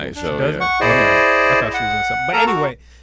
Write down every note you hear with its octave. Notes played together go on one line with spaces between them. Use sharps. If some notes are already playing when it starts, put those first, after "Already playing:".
D4
F#5 C#6
E4 G#4 C5 D5 D#5
F#5
A#3 A4 A#4 A#5
F#4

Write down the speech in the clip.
night show. Does yeah. it? Okay, I thought she was in something. But anyway,